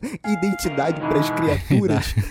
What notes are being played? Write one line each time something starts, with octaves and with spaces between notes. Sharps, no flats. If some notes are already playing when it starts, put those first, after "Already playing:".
F5 G#5
F2 A#4
B2 D#3 E3 G#3 E4 A#5